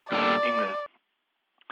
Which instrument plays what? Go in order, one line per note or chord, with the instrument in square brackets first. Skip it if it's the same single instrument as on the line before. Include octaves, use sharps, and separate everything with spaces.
[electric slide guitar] A#2 G3 D4 A4 [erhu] D5